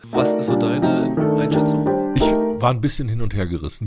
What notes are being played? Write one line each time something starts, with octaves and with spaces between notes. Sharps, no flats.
A3 D#4 F#4 A#4 D5
A#2 G3 D4
C3 F#3 A3 D#4 G4
D#3 A3 D4 A4
D#3 A3 D4 G4 A#4
G3 D4 G4 C5
A3 D#4 G4 A#4